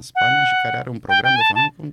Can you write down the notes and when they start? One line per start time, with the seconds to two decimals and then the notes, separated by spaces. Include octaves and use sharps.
0.15 F#5
1.09 G5
1.24 G5
1.36 G#5
1.41 A5
1.55 A5